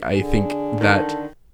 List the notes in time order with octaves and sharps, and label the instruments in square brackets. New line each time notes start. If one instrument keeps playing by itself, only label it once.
[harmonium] D3 [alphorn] G#4
[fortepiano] D#3 [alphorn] A4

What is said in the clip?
I think that